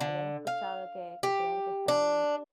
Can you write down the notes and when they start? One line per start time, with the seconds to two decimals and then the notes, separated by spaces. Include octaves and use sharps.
0.01 D3
0.47 F5
1.23 G4
1.88 D4